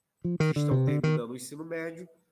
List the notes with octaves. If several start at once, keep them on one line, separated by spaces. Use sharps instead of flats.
F3
D#3
D3
C3
D3
D#3